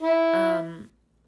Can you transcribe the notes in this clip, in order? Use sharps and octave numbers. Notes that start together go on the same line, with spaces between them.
E4